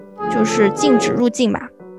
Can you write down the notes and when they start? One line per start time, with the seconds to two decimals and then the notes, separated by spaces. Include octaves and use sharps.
0.19 D2 C#3 F3 G#4
0.48 A4
0.76 E2 C3 D#3 F#3 A#3 G#4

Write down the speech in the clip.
就是禁止入境嘛。